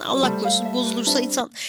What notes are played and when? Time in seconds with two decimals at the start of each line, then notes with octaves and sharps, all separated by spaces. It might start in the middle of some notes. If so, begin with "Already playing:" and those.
0.23 G3 A3 C5
0.44 F5
0.65 E5
0.86 B4
1.07 C4 D4 E5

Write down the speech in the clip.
Allah Olur. korusun bozulursa insan